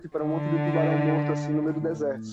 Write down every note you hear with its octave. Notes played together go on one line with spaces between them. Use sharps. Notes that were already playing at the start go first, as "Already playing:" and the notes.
D3